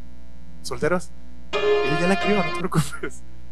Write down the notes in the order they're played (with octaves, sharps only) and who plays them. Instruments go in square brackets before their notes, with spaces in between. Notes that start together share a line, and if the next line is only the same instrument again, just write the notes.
[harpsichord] D#4 G#4 D5 [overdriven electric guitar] F4
[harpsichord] C5 D#5 F5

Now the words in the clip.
solteros, Él ya la crió, no te preocupes.